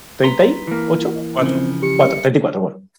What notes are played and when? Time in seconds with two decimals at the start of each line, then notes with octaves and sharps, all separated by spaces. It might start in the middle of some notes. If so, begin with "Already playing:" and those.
0.24 B4 A#5 C6
0.67 E3 A#3
1.41 C#3 F3 C4
1.83 G4 C#7